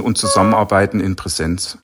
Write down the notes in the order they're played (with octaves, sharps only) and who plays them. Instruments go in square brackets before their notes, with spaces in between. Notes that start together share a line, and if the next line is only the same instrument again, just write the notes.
[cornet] C#5